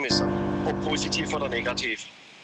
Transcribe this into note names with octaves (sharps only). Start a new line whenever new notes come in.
G1 C2 D4 F4 G6 A6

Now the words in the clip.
müssen. Ob positiv oder negativ.